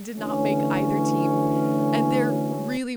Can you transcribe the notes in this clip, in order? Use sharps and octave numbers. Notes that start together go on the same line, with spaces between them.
D2 E3 C#4